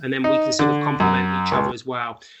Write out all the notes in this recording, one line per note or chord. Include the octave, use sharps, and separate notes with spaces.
D#4
D3
F#2
C#2